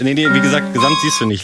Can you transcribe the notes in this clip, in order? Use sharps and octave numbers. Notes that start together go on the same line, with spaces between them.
G3 C#4 F6 A#6
C6 C#6 D#6 G#6